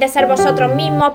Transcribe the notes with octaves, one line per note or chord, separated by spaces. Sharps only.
A3 F#4
G3
F#3 G4
D#3
D3
C3
D3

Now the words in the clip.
de ser vosotros mismos,